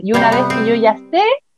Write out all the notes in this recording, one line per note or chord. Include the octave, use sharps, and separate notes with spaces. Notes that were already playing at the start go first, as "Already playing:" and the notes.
C3 G3 C4
B3
C4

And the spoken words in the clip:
Y una vez que yo ya sé